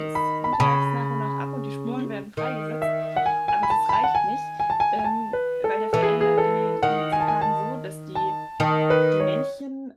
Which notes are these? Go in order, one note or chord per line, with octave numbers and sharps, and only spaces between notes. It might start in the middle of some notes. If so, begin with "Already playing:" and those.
Already playing: D#3
B5
B5
A5
C#3 B5
D#3
E5
F#5
G#5
G#5
B5
A5
B5
A5
F#5
G#5
G#5
A5
G#5
G#5
A5
B4
A4
E3 A4
G#4
G#4
A4
D#3 F#5
G#5
A5
G#5
A5
A5
D#3 A5
B4
C#5